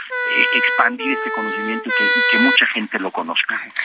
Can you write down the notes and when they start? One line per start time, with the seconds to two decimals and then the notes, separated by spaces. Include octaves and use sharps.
0.12 B4
1.01 A4
1.90 B4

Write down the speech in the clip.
eh, expandir este conocimiento y que, que, mucha gente lo conozca.